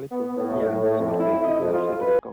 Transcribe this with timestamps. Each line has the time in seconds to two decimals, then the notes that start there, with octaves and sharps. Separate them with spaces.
0.11 B3
0.37 A2
0.63 A2
0.83 A2
0.98 F2
1.19 E4
1.44 D#5
1.61 F2
1.74 F4
2.00 B4